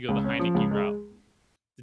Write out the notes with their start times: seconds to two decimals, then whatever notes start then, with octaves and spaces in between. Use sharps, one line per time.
0.08 C#2
0.24 C#4
0.39 F3
0.55 C#2
0.71 G#3